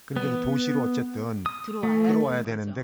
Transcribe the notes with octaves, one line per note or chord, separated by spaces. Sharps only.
B3
D#6
A3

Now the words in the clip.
그러니까 예. 이제 도시로 어쨌든 들어와야 끌어와야 되는 되는데.